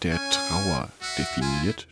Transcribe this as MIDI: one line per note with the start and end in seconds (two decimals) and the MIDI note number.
0.11 0.79 61
0.11 0.77 80
1.01 1.39 66
1.01 1.40 76
1.01 1.40 78
1.41 1.74 64
1.41 1.63 65
1.41 1.63 80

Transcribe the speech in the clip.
der Trauer definiert,